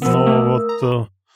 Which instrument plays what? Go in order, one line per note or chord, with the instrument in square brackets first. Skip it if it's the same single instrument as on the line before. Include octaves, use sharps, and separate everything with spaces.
[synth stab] F3 B3 [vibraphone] A#4 D#6 E6
[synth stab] A3 A#3
A#5